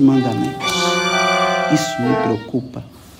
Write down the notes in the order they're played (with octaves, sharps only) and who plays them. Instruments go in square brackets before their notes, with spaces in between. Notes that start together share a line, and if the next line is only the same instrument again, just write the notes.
[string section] G4
[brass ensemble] F3 F#3 [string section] D6 F#6
[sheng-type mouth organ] E5 G5
[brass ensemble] A3 F5 [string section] A#4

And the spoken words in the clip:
mandamentos. Isso me preocupa.